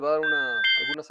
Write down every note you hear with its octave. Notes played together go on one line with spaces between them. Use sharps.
G6
C7 G7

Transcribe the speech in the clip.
va a dar una, algunas